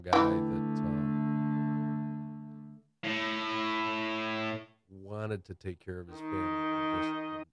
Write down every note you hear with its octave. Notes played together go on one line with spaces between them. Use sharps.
D3 E3 A3 G5
A2
D#3 D#5